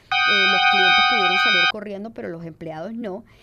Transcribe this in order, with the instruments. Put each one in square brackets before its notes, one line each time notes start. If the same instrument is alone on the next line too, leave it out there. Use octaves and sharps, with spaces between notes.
[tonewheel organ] F#5 G5 D#6